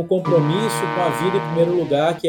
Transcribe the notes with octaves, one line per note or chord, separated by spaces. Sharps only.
A#2 D3 D#3 B5 D6